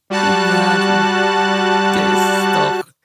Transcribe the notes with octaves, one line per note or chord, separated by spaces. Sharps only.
G3 F#4 A5 F#6